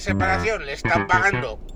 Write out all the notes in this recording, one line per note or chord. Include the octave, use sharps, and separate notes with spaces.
G2
F2
A2
G2
A2
B2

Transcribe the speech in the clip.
separación le están pagando,